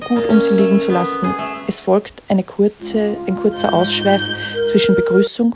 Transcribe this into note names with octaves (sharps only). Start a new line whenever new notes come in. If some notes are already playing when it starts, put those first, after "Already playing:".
D#5
A#2
C#4
A3
B3
G#4
A3
C#2 F4
G#2 G6
A#4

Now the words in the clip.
gut, um sie liegen zu lassen. Es folgt eine kurze, ein kurzer Ausschweif zwischen Begrüßung,